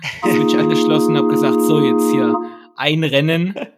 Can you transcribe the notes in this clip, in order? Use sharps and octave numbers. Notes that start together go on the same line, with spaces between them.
A#3 D#4 F4 G#4